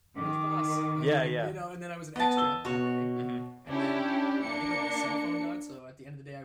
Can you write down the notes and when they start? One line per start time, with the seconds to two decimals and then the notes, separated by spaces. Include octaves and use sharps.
0.17 D#3 D6
2.16 B3 D#5 A5
2.37 E6 G7
2.65 B2 F#4 C#5
3.67 C#4 D4 E4 G4
4.44 A#3 D4 C#7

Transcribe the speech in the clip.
how's your boss? Like, Yeah, yeah. You know, and then I was an extra one day, Mhm. and then I think like my cell phone died, so at the end of the day, I